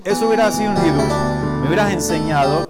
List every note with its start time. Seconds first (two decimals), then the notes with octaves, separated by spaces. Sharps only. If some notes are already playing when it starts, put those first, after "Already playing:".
0.10 E3 B3
0.32 B3
0.43 E3
0.53 D2
0.76 D2 G3
0.98 D2 E4
1.10 D4
1.21 B3
1.42 D3
1.65 D2
1.87 D3
2.09 A3 B3
2.31 D2
2.42 G3